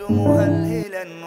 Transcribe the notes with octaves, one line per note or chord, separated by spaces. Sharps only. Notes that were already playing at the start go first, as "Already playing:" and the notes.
G#2
E3 D4
E3